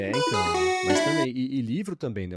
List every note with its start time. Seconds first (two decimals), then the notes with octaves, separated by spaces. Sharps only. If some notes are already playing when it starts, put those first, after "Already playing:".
0.14 B4
0.34 G#4
0.54 F#4
0.90 D4
0.95 E4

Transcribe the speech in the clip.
É, então, né? Mas também, e, e, livro também, né?